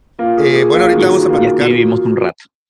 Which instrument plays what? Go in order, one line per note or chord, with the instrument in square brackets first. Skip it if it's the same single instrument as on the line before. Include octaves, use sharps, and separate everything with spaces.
[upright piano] A#3 [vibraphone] F4
[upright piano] G#4
G#4
A#3
[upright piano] D#3 [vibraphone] F#4
[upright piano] D#3
A#3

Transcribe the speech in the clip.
Eh, bueno, ahorita vamos a platicar. Y vivimos un rato.